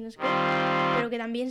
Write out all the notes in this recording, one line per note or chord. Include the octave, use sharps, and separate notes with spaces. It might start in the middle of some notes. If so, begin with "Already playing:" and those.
D#3 G3 C4 F4